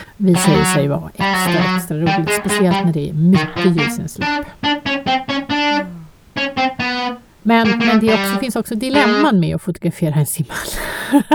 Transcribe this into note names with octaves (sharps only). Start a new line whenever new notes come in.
F#3
G3
F#3
G3
F#3
F3
F#3
G3
G#3
G#3
G3
D#3
F3
A#3
D4
D4
C#4
C4
C#4
D4
C#4
C4
B3
A#3
A#3
A3
G3
G#3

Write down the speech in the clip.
visar ju sig vara extra, extra roligt, speciellt när det är mycket ljusinsläpp. Mm. Men, men det också, finns också dilemman med att fotografera en simhall.